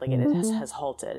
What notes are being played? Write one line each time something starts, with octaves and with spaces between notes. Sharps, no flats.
C3
B2
D4
F3
A3